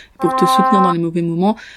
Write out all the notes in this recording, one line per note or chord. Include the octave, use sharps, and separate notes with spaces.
C4